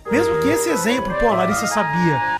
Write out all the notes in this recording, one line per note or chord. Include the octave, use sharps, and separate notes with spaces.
G3 G#4 A#4
E4
C3 A4 B4
B4 C#5
C3
C5 D5
A2 D5 E5
D#5 F5
A2
G#5 A#5
D4
F3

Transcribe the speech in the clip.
Mesmo que esse exemplo, pô, a Larissa sabia.